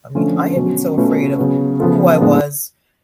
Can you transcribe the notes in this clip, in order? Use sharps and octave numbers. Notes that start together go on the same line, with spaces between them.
D3 F3 A3 C#4 F4
B2 F#3 C#4
B2 A3 C#4 F4 B4
C#3 F#3 B3
C#3 F3 B3 F4 A4
A2 G#3 B3 D4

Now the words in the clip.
I mean, I had been so afraid of who I was.